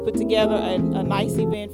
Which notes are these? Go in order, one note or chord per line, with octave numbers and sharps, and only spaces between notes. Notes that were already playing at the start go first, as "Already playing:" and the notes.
A3 B3 C4 E4
A3 F4 G#4 A4 E5
E3 G#3 C4 C#4
C3 F3
E3 F#4 A4